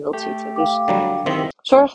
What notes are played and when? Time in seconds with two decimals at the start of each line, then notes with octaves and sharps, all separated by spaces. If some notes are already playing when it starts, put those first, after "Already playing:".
0.13 A3 G4
0.56 F5 G5 D6
0.88 D3 F#3 G3
1.26 D#3 E3 C4 G4 D#5 E5